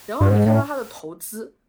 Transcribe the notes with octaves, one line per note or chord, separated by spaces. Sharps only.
G2
G#2
A2